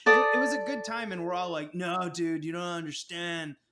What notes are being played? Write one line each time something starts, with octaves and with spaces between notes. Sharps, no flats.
A4 D5 D6 D#6